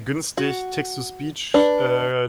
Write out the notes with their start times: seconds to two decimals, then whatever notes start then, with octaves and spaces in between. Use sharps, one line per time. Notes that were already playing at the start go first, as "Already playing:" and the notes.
0.37 F#4
1.54 D4 B4